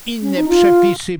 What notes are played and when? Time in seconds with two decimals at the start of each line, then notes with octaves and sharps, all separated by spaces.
0.22 C#4
0.36 D#4
0.48 F4